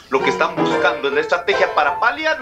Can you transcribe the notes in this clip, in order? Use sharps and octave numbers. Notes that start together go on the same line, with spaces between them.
F#3 A#4 G5 B5
E3 B3 D4 E4 G#4
A#4 C5 D5
A4
A4 B4 C5 E5 G5
A5